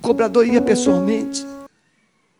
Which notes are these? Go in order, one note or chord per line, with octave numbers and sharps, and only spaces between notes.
C#4
B3
C#4
B3
C#4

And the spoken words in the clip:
cobrador ia pessoalmente.